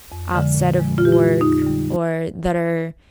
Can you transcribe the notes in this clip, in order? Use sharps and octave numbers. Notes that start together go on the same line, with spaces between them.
F2
D3 F3 G#3
A#2
F3 G#3
A#2 F4
G4
F4
G#3
F2 D#4
D3 G3